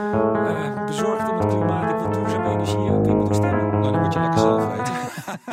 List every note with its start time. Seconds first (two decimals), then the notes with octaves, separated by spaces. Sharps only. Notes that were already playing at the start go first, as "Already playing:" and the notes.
Already playing: G#3
0.13 A2
0.35 G#3
0.56 G#3
0.77 G#3
0.98 A3 A4
1.20 A3
1.40 G#2
1.62 E3
1.82 A3 G#4
2.04 G#2
2.12 A4
2.25 A3
2.39 F4
2.46 G#2
2.68 G#2
2.89 G#1
3.09 G#2
3.31 G#2
3.43 F4
3.52 G#2 E4
3.73 G#2
3.94 E3
4.16 E3
4.37 A2
4.58 B3
4.79 B3